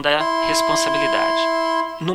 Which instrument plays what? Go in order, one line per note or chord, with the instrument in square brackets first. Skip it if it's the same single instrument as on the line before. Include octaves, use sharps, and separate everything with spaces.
[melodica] E4 C6